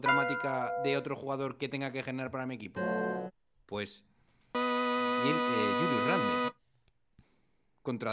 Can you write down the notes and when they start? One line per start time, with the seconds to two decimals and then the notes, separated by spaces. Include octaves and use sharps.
0.06 B4 F5
2.76 B2 D3 F3 F#3 A3 C5
4.55 B3 B4 D#5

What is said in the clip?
dramática de otro jugador que tenga que generar para mi equipo? Pues eh, Julius Randle contra